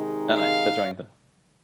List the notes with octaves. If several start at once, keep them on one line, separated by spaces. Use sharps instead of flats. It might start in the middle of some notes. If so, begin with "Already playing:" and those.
Already playing: C3 D#3 G#3 D#4
F5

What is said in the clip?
Nej, nej, det tror jag inte.